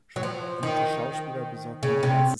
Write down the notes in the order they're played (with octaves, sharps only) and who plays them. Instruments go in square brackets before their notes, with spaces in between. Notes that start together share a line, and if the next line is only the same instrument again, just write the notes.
[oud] F#3
F3
D#3
C#3
C3